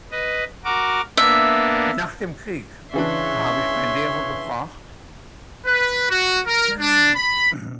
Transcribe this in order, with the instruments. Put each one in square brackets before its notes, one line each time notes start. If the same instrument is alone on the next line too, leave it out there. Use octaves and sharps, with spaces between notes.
[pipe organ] B4 D#5
F#4 A#4 D6
[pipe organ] A#3 B3 D4 [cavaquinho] E5
[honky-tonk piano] C#3 E3 D4 [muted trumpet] C#5 [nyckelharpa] E5 C6
[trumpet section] B4
F#4
A#4
D4
B5